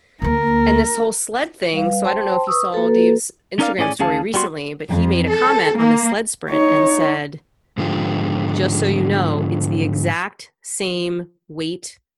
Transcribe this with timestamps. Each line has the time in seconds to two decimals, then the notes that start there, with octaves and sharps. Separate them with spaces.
0.22 D2 A#3 A#4
1.73 G3 B4 F5
2.05 C5 G5 A5 C6
2.47 B4 C#6 D#6 E6
2.73 A#3 F#4 A4 B4
3.59 C#4 D#4 A#4 D5 D#5 F5
3.78 A2 C#4 G#4 D5 G#5
3.99 D2 C#4 G#4 F5 A5
4.34 G3 B3 F#4 C6
4.89 F2
5.29 A4
5.79 A#3
6.50 D#4 C#5
7.78 G#2 D3 F3 F4 G4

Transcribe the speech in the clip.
and this whole sled thing so i don't know if you saw dave's instagram story recently but he made a comment on the sled sprint and said just so you know it's the exact same weight